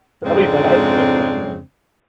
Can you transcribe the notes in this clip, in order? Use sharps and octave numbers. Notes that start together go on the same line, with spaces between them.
F2 G#2 C#3 G#3 C4 D4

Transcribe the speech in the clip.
at least that's that's the twist ending.